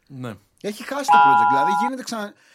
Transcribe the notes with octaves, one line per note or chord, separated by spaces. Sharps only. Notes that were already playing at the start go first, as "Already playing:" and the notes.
G#5 B5 F6